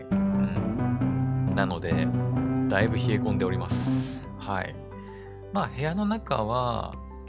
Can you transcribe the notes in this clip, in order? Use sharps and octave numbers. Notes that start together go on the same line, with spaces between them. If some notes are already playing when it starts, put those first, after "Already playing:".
E2 G2 G3
C3
F#2 A2 A3
B2 B3
F#2 C3 C4
F#2
F#2 B2 B3
B2 B3
D#2 C3 C4
E2 B2 B3
B2
C2
B2
F#2 B2 B3
C3 C4